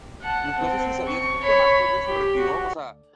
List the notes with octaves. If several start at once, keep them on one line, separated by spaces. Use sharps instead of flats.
F#5 A5
C4
C#6
C#5 B5
G4
F#4